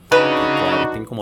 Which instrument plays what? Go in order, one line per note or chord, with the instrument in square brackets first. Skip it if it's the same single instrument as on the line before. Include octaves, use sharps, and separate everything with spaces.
[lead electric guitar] C#3 [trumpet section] D4 F#4 [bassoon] D#4 [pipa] B4